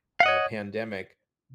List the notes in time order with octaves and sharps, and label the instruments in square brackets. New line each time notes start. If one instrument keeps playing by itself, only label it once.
[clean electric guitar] F5
F#5
D#5
C#5